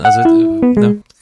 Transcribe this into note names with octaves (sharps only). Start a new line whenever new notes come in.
F#5
E4
B3
G#3